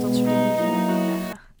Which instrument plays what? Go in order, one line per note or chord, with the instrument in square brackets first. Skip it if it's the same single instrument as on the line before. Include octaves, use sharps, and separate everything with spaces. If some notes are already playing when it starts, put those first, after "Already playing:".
Already playing: [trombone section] B2 G#3 B3
[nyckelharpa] D#4
[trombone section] F#3 A#3 E4 [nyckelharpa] D#4
[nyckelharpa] F#4